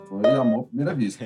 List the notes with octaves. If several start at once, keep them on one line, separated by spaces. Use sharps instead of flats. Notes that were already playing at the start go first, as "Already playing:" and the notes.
Already playing: G3
D#5